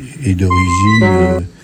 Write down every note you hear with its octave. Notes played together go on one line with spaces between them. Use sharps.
C6
B6
F#3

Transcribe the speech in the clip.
et d'origine euh,